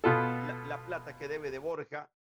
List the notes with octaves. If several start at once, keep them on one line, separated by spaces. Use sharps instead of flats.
B2 B3 F4 A4